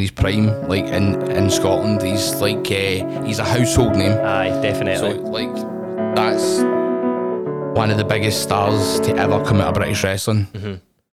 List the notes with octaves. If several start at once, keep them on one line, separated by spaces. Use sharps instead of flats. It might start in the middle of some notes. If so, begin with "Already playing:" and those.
C#3
C#4
C#4
C#3
E4
C#3
F#3
F#3
E4
E4
E4
E4
C#4
E4
C#3
F#3
E4
F#3
C#3
E4
C#3
C#3
E4
E4
C#3
E4
C#4
E4
C#4
C#3
F#3
E4
F#3
F#3
A2
B3
A2
F#3
F#3
A2
F#3
E4
F#3
B3
E4
B3
B3
F#3
A3
D3
C#4
D3
F#2
A3
C#4
C#4
A3
F#2
A3
A3
C#4
D3
A3
C#4
G#2